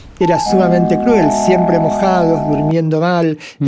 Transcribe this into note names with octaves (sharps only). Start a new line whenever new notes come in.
A5
G#5
G#3 B3 F#4 D#5 F#5
A5
E5 G#5
D#5 F#5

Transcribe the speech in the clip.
era sumamente cruel, siempre mojados, durmiendo mal, mm.